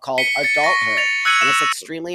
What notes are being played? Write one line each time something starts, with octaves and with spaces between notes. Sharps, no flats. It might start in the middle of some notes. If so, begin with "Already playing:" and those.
B6 C#7 D#7 G7
A6 C#7
C#6 A#6
A6 F7
E6 F#6 G#6 C#7 D#7 F#7
E7